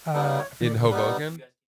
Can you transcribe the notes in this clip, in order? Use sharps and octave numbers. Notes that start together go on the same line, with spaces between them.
G3 B3 D#4 A4
C#5
D5
G3 B3 D#4 B4